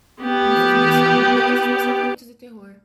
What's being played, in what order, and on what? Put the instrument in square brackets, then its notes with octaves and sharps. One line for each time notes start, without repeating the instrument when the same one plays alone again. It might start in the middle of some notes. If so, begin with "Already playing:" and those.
[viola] B3 G4